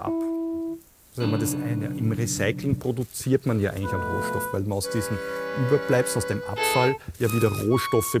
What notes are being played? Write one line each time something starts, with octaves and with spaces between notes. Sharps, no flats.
E4
B1 C#3 F#3 D4 D#4 B4
B2 F3 A3 B4
E3 G3 C#4 B4
B2 E4 G#4 A4
D#6
C#6